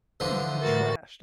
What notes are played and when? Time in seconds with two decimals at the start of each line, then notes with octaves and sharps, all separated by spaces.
0.20 D3 E3 F3
0.61 A2 F#4 A#4 A6